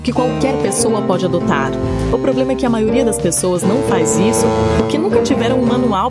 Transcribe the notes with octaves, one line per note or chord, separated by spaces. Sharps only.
D#3
A3 C4
D3
C3 C4
D3
A#3
C3
A3 C4
F3 A3
A#3 D4
A2 A3 C4
G3 A#3
A2
F3 A3
G3 A#3
F3 A3
F3 A3
F3 A3
G2 G3 A#3
A3 C4
A#2
A#3 D4
C3
A3 C4